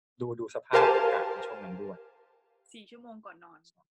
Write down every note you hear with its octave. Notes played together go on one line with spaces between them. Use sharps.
G4 A#4 C5 F5 G#5 A5